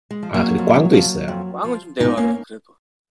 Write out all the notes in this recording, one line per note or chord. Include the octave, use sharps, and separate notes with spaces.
G#3
F3
F#3 A#3
F2
F3
F2
F3
G#2 B3 D#4
A#3 C#4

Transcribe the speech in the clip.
아 그리고 꽝도 있어요. 꽝은 좀 내와요 그래도.